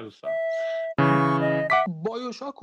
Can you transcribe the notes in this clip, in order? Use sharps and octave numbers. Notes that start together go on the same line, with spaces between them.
E5
C#3 E3 C#6
D#5
E5 F#5 D6 B6